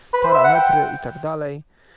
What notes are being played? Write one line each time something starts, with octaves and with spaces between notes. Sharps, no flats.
B4
C5
E5
F#5
G5